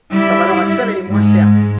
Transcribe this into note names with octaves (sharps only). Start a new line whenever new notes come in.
G3 E4
G#2 G#3